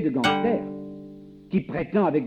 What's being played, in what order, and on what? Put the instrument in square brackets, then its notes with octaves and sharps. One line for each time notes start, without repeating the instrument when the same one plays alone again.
[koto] D3 G3 F#5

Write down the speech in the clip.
de gangster qui prétend avec